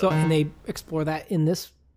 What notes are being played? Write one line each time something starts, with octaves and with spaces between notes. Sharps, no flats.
D#3